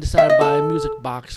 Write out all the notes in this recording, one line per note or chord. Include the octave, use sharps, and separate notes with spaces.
E5
D#5
A4